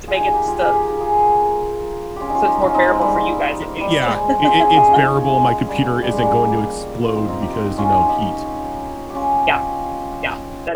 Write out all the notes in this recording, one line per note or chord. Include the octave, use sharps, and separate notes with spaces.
F4 G#4
D#4 G4
G4 A#4
F4 G#4
G4 A#4
F4 G#4
G4 A#4
F4 G#4
C#4 F4 G4
C#4 D#4 F4
D#4 G4
C#4 F4
C4 D#4
G#3 C4
G3 A#3
G3
G#3
G#3
F4
C4 D#4
C#4 F4
D#4 G4
C#4 F4
C4 D#4
A#3 C#4
G#3
G#3
G3
G#3
G3
G#3
G3 A#3
F4
C4 D#4
C4 D#4
G4
F4
D#4
C#4 F4
D#4 G4
G4
C#4 F4